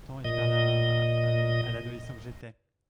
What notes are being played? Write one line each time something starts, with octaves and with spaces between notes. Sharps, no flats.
A#2 D#5